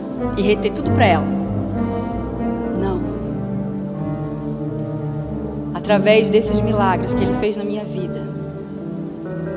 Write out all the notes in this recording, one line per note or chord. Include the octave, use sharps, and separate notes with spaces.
G#1 G#2 B3
G3
G1 G2 A#3
G#1 G2
A#3
B1 B2
A#3
A#1 A#2
G#3
C#2 B2 G3
A#1 G#2 D#3
B1 A#2 D#3
C#2 C#3
D#2 C#3 G3
B1 A#2 G#3
A#3
G#1 G#2 B3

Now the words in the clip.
e reter tudo para ela. Não. Através desses milagres que ele fez na minha vida,